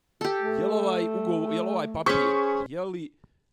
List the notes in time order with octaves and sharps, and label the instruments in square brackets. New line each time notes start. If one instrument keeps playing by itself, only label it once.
[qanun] G4 A4
[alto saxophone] A3
[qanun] C#4 C5 [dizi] G#4 [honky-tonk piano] C#6 B6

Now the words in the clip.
Jel ovaj, ugovor, jel ovaj papir, je li